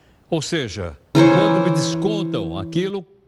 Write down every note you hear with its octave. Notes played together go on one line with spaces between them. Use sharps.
E3 A#4 C5 C#5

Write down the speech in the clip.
Ou seja, quando me descontam aquilo,